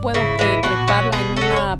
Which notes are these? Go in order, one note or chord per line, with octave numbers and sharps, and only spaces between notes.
C#3 E4
E3 G#3
B2 F#4
F#3 C#4
B2 G#4
F#3 C#4 A4
C#5